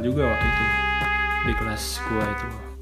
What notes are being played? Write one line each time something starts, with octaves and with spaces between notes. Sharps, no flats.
G#4
B3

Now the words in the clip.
juga waktu itu di kelas gue itu.